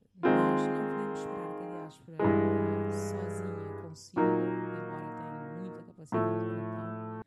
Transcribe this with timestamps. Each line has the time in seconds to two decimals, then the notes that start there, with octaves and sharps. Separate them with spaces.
0.23 D#3 G#3 C4 F4
2.19 G2 E3 G#3
4.16 A#2 F#3 A#3 D#4
6.12 A2 F3 A3